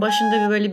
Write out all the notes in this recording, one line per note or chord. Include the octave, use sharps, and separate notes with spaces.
G#5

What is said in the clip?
başında bir böyle